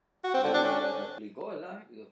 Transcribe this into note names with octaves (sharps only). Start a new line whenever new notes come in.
F#4
C4
D3
D4
C#4